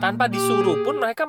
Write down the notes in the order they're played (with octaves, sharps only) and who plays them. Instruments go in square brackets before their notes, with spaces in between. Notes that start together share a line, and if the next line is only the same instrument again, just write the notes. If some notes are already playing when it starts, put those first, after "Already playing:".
Already playing: [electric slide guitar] A#2
[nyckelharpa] G4
G#4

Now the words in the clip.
tanpa disuruh pun mereka